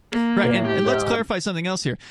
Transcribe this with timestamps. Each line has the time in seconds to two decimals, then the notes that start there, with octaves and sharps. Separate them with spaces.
0.12 A#3
0.67 G4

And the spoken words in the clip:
Right, and, And, and let's um, clarify something else here.